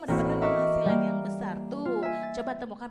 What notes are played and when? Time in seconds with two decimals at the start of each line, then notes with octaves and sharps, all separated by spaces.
0.08 A1 A#3 C4 E4 F#4
0.42 A#4 D#5 E5 C#6 D6
0.85 G3 A#3
1.85 F4
2.03 E5 G#5
2.23 A6